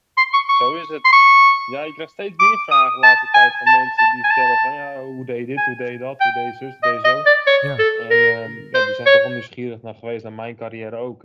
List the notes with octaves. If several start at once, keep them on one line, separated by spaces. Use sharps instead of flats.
C6
C#6
C#6
C6
C#6
D6
D#6
A5
G#5
A5
A5
G#5
A5
G#5
G5
D#5
D#5
D5
C#5
A4
A#4
C5
C#5